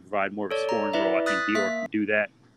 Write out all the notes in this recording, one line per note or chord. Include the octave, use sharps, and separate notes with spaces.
A4 C#5 D5
A#5
E4 B4 D5 E5
D#6 F#6 A6 B6
A#3 E5 B6